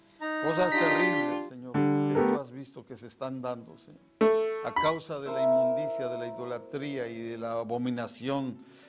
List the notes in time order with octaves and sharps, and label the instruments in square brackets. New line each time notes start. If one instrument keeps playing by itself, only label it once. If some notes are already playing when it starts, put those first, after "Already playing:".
[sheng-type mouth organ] D#4 A#5
[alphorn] D4 [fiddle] F4 G4 [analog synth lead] B6
[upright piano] D3 G3
A3 B3 G4 A4 A#4
[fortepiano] A3
B5
[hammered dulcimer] E4 A#4 C5 E5